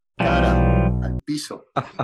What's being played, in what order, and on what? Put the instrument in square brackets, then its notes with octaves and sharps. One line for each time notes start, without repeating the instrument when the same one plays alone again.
[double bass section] B1 [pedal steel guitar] E3 F3 G3